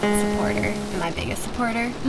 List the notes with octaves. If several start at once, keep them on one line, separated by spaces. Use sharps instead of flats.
G#3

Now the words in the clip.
supporter and my biggest supporter